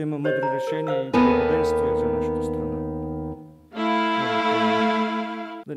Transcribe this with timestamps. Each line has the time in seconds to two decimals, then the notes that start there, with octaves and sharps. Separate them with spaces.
0.24 G4 C5 C#5 D#5
0.43 A#5
0.67 A#4
0.87 C5 F5 E6
1.13 D#2 D#3 B3 A4 B4 G#5
3.76 A3 E4 F5